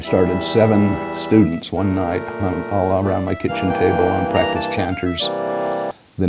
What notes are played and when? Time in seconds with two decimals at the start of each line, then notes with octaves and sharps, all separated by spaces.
0.04 E2 E3 G3 E5
1.76 A#2 A3 A#4
3.05 D5
3.26 E5
3.47 G2 E3 A#3 F5
3.69 G5
4.34 A#5
4.55 A5
4.77 G5
4.91 F5
5.05 E5
5.20 C3 E3 G3 A#3 D5